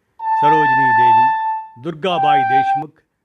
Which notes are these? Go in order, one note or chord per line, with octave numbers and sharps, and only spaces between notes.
A5
G5